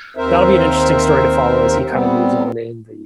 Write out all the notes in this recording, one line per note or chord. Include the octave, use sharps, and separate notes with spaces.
D#2 C4 A#4 C5 E5
G3 B3 C4